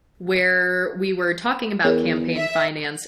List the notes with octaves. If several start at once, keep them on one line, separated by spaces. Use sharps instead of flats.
E2 G#4 A#4 C#5
E5